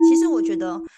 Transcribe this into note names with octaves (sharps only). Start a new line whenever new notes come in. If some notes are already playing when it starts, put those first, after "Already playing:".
Already playing: E4